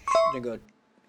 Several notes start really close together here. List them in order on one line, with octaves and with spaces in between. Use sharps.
C#6 C6 E5